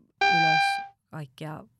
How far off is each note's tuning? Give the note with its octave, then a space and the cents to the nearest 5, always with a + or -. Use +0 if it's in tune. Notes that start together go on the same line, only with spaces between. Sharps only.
G5 +20